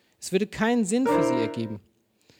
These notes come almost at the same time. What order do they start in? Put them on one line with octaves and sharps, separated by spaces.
A#4 D4 C5 E4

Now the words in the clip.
Es würde keinen Sinn für sie ergeben.